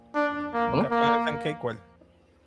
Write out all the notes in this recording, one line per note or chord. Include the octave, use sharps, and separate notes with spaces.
D4
A#3
A#3